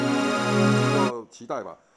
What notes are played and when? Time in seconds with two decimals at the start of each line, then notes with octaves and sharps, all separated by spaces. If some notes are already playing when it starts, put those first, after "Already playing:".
Already playing: B2 G#3 C#4 D#6 F6
0.23 F6